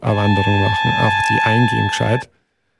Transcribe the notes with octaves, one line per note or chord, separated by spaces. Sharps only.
G#5 A5